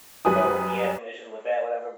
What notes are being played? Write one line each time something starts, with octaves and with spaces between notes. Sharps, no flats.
F#2 G3 B4 G#5 D#6